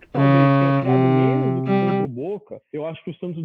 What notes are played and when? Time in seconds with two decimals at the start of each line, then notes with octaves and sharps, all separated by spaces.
0.16 C#3
0.86 C3
1.67 G3